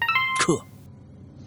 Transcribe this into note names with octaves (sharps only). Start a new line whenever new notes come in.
A#5
E6
C6